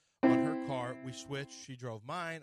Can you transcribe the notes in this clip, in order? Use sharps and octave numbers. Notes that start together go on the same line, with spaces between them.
C4 E4